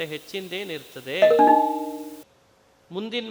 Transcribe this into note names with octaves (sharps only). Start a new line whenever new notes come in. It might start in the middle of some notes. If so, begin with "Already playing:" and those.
D#5
A#4
D4
D#4